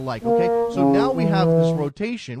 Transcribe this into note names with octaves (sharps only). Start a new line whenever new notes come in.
A#3
C#3
E3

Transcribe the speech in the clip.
like. Okay. So now we have this rotation.